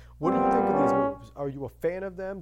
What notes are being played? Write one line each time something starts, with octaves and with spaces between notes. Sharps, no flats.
A#2 G3 B3 C4
C#4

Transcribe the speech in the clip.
What do Mm-hmm. you think of these moves? Are you a fan of them?